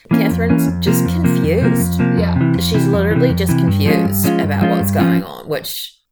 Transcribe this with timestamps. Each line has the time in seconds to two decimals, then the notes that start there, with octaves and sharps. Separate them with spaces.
0.11 E3 A#3 C#4
0.31 F2
0.49 E3 A#3 C#4
0.67 F2
0.87 C3 F3 A#3
1.06 F2
1.24 C3 F3 A#3
1.43 F2
1.61 C3 F3 A#3
1.80 F2
1.99 C3 F3 A#3
2.17 F2
2.36 C3
2.41 E3
2.55 F2
2.74 C3 E3
2.93 F2
3.11 C3 E3
3.29 F2
3.49 C3 E3
3.67 G2
3.86 F3 G#3 C#4 F4
4.05 G2
4.24 F3 G#3 C#4 F4
4.43 G2
4.61 F3 G#3 C#4 F4
4.80 G2
4.99 F3 G#3 C#4 F4